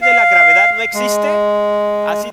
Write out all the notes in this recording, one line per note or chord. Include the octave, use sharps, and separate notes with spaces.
F5
G#3